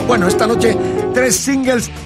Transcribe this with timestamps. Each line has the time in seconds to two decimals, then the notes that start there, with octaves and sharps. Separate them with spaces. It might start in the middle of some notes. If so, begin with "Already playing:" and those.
Already playing: A#1 G#2 F3 C4
0.09 F4
0.28 G#4
0.32 F#4
0.55 A#1 G#2 F3 C4 F#4
0.66 F4
0.78 F#4
0.96 G#4
1.02 F#4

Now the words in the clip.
Bueno, esta noche, tres singles